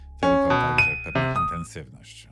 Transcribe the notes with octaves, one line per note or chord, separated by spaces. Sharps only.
C#4
B2
D#7
C3
D#6